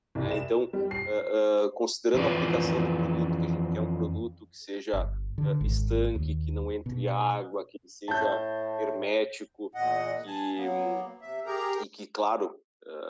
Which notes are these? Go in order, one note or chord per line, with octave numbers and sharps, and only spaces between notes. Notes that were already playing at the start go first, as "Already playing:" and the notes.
C2
E7
G3
C7
F2 E3 B3 F4 B4 D5
G1
D3
G#1
D#2
B2
A2 A5 G6
E2 A#2 D#5 F#5
G#5 A5
F#3 A#3 B3
C3 E5
G4 G#4 A#4 A#5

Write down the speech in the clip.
Né? Então, uh, uh, considerando a aplicação do produto, que a gente quer um produto que seja estanque, que não entre água, que seja hermético, que e que claro